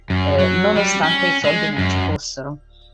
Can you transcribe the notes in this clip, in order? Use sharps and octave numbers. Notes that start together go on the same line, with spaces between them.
F#2
F#3
G3
C#4
G#3
F#2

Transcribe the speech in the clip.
eh, nonostante i soldi non ci fossero.